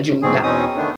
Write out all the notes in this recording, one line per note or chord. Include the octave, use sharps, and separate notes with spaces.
G#2 B2 F#3 C4 G#4
E2 B2 C4 C#4 D#4 D#6
D3 D#3 A3 B3 D4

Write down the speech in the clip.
giungla.